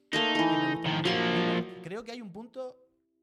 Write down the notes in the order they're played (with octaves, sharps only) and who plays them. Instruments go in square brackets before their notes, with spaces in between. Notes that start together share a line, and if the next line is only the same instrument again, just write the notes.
[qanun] A3 A#3 C5 [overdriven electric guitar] D#4
[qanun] E3 A3
[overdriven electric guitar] D#3 F3
[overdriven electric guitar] F3 A#3 [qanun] F#3 C6